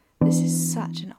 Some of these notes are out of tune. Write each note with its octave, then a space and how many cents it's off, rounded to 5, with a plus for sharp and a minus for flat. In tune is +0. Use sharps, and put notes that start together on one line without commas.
E3 +5 B3 +45 D4 +15